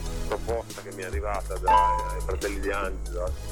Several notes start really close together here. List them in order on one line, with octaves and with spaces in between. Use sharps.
A5 C5 B5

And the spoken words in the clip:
proposta che mi è arrivata dai fratelli di Angelo,